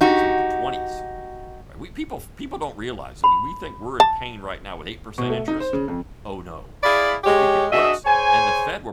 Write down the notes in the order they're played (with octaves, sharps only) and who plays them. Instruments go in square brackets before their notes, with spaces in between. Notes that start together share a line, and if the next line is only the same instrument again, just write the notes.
[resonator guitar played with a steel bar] D#4 F#4 G4
[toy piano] B5
[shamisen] A5
[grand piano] B2
A3
D#4
C5
C#3
F2
[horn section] E4 G#4 D5 F5 B5
G#3 G4 C#5
D4 F#4 G#4 D#5 E5
G#4 C5 C#5 G#5